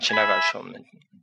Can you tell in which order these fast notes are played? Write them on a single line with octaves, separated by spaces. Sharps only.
G#5 B5 E5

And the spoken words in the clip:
지나갈 수 없는